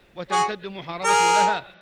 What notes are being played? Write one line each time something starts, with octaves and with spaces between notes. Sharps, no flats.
F#4 G#4
G#4 A#4